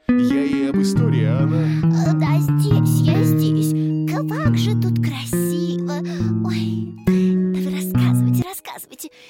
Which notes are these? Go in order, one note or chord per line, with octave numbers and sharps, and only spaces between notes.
B3
C#4
C#4
G3
A#2 D#3
D#3
E3
D#3
D3
D3
A#2 D#3
E3
D#3
A#2
F3
A2
F#3
B2